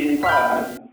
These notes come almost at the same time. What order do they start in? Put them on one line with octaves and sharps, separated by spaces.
B6 F6 G6 B5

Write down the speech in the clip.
paham?